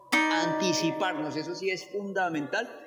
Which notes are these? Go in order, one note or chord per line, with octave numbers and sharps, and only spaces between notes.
D#4 D5 B5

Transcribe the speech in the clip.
anticiparnos, eso sí es fundamental,